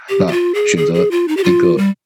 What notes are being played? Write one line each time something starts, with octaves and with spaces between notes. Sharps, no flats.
G4
G4
F4
G#4
G#4
G#4
F4
D#4
G4
F4
G3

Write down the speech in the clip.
那选择一个